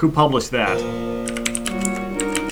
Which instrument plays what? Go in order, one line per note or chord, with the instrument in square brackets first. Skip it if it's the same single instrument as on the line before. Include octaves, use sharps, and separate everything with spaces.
[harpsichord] A#2 F3
[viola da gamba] G3 F#4 C#5
D4 D#4 A#4